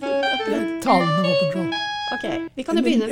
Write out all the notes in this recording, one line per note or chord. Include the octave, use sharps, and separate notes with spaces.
C#4
G5
A4
E4
C4
D5
C#5
E4
G#5
E4